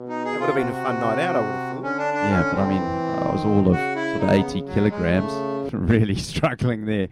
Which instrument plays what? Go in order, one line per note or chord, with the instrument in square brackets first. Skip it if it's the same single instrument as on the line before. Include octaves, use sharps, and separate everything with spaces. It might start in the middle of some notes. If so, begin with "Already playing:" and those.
Already playing: [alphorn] B2
[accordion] D#4
G#4
[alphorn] C3 [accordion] F4
[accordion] F#4
F#4
[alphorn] C3
[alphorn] D3 [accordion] C#4
[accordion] D4
D4
C#4
C4
[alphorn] E3
D#3
[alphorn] C#3 [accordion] F#4
[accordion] E4
D#4
B3
F#3
G#3
[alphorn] C#3 [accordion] A3